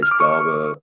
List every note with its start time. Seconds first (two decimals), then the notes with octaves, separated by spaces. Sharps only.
0.03 F6
0.11 D6
0.20 C#6